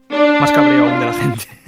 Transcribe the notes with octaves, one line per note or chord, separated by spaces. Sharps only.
D4
F4